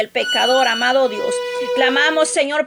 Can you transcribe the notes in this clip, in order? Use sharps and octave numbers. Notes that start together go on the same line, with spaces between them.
F#6
B4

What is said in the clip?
el pecador, amado Dios. Clamamos, Señor,